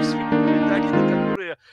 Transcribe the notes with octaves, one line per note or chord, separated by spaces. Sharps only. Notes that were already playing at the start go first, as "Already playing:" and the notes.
Already playing: D#3 A#3 D4 D#4
D#3 A#3 D4
D#4
D4
D#4
D#3 G#3 C4 F4